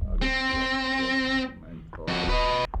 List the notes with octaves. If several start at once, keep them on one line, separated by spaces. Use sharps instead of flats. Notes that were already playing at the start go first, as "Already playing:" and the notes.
C4
F2 F#4
B4 D#5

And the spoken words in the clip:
alles hier ehrlich gemeint haben.